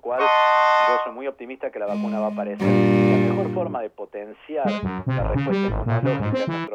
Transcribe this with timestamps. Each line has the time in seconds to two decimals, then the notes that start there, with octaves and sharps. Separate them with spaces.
0.19 D#5 F#5 A5 C6 C#6
1.88 G#3
2.59 G2 A#2
4.65 G#3
4.83 F#2
5.07 C3
5.19 G#1
5.34 C#3
5.50 G3
5.68 G#1
5.86 A#2
6.03 C#3
6.20 G#2
6.33 C4
6.47 E3